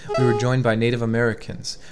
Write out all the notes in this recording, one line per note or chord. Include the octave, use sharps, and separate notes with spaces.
G#4
E5
G#4